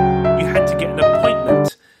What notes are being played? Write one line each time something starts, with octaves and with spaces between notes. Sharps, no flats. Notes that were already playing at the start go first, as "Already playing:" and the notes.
Already playing: D2 C#3 F#3 G5
E5
D5
D#5
E5
D#5
D3 G3 D5